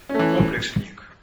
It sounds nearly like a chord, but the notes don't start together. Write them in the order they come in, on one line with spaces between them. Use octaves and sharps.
C#4 A3 E3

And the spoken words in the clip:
комплекс книг,